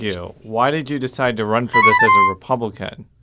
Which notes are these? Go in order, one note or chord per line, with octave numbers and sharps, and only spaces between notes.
B5
C#6
B5
A5
C6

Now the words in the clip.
you, why did you decide to run for this as a Republican?